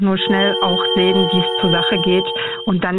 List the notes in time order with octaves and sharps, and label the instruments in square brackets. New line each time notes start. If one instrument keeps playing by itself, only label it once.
[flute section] F#4 A#4 A5 [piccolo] G7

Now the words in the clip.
nur schnell auch sehen, wie es zur Sache geht und dann